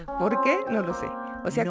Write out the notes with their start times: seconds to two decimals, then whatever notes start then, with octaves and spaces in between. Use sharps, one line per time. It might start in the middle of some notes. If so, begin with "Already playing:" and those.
0.08 C#4
0.30 C4
0.67 G5
0.90 A#3